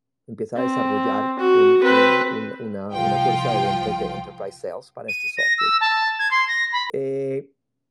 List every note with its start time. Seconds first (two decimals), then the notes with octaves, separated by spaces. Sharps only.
0.56 C4
1.39 F#4
1.82 C4 B4
2.93 C2 F3 F4 G5
5.08 D#7
5.37 A#6
5.58 E6
5.80 A5
6.19 G#6
6.31 C6
6.48 A#6
6.72 B5